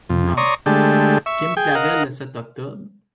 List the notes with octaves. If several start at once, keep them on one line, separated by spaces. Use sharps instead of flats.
F2
C#5 D5 A#5 C6 C#6 D#6
D3 G#3 A3 G4
E5 C#6
G#4 G5
A#4 D#5 F5 F#5